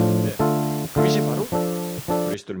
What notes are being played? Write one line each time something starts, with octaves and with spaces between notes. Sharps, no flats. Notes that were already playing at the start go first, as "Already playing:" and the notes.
Already playing: A2 F3 D4 F4
D3 A3 F4 A4
D3 A3 F4 A4
F3 D4 A4 D5
F3 D4 A4 D5